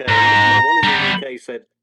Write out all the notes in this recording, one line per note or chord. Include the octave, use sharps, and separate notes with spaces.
G#2 A#5
G3 B3